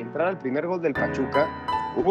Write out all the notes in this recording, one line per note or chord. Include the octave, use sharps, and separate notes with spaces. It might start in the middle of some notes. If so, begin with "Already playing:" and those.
Already playing: B2 F#3 A3
E2 C#3 G#3 B3 D#4 A6
B5
B5
A5